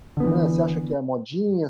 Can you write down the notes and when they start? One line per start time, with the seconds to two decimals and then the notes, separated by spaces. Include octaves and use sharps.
0.17 D3
0.20 B3
0.24 F3
0.27 E3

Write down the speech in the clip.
Né, você acha que é modinha?